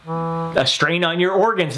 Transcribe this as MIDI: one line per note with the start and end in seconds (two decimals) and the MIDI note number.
0.06 0.53 52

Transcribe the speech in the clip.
a strain on your organs.